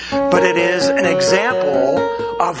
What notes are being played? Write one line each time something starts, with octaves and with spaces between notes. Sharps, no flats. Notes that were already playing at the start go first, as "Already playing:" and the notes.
C#4
A#4
F#3
C#4
F#3
A#4
F#3
C#4
A#4
A#4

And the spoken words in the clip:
but it is an example of